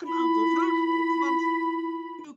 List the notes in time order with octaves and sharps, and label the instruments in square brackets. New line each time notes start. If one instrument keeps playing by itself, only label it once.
[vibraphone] E4 F4 [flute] B5